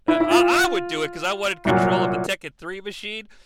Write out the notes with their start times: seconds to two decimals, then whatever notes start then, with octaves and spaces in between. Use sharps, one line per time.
0.08 E4
0.20 E4
0.31 F4
1.65 C2 A#2 F#3